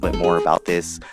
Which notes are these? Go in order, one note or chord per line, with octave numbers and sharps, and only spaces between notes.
D#4
A4
G#4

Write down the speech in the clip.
bit more about this.